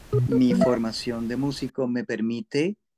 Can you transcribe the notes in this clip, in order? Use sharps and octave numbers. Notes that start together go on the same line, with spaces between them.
B2 G#4
A#4
F#3 A#3 B4
E5
D#5